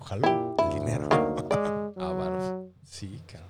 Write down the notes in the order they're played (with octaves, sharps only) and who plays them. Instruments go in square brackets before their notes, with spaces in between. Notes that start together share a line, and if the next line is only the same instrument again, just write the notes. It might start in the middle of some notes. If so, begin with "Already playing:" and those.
[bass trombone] A#2 [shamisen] E4 G4
[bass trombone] D2 [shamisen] E4
[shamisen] D#3 F#3 A#3
[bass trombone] G#3 [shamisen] D5
[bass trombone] F#3